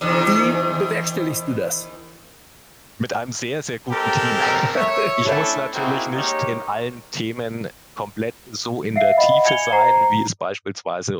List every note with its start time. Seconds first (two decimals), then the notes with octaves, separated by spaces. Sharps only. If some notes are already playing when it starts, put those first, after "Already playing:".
0.01 E2 C3 D#3
3.92 G#3 C4 G4 A4 A#4
4.75 C#5 E5 C#6
5.26 A3 C#4 D4 E4 A4
5.74 A#3 C4 D#4 E4 F#4 G#4
6.15 G#3 A#3 D#4 G4 A#4 C#5
8.96 E5 F5 C7
9.18 D#5 F#5 B5
9.45 G#5 G#6 C#7 F7 G7
9.72 C5 A#5 C7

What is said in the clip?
Wie bewerkstelligst du das? Mit einem sehr, sehr guten Team. Ich ja. muss natürlich nicht in allen Themen komplett so in der Tiefe sein, wie es beispielsweise